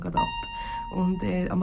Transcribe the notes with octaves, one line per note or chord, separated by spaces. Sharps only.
A#5